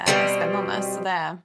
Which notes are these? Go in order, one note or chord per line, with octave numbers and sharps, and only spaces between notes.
B2 D3 G3 C4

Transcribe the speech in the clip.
spennende. Så det